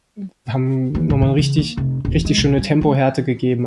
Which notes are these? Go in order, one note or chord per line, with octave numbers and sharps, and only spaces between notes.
E3
A1
D#3
C#3
A#3
F1
D#1
G#3
B1
G3
G#3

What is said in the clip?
haben nochmal richtig, richtig schöne Tempohärte gegeben.